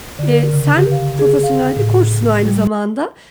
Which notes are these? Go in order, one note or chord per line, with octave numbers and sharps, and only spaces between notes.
D3
A#4
C#3
G4
F5
G#4
F5
A2
G3